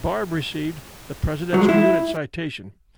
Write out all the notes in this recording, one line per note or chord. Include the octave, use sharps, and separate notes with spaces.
F#3
G#3
E4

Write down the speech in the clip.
Barb received the Presidential Unit Citation.